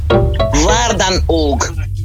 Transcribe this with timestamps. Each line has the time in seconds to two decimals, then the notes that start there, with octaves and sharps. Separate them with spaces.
0.10 A#2 G3 A#4 C#5
0.40 C#5 E5
0.69 B4 D#5
0.90 D#5